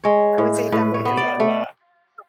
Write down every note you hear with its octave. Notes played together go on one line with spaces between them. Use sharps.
G#3 C#5
A2
A2 B4
C#5
B3
D5
A3